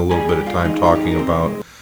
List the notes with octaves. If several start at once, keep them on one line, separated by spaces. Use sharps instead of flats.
G3 G#4 G#5
G4 G5
G2
F4 F5
G#3 D#4 D#5
F4
D#4 G4
G#4
A#4
C3 C4 C5
G#3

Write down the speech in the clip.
a little bit of time talking about